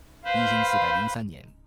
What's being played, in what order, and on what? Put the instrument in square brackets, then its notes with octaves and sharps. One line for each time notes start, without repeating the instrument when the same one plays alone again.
[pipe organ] B4 C5 [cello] F5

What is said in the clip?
一零四百零三年，